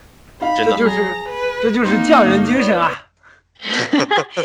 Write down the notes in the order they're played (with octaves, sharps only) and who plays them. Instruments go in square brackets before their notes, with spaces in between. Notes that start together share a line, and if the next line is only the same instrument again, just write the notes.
[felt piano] D#4 F5 [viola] B5
[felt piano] G#4 [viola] A#5
[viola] B4
[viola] A#3 D#4 [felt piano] C4 C6
[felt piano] G1 A3
[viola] B3 [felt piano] C#5 D5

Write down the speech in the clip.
真的。这就是这就是匠人精神啊！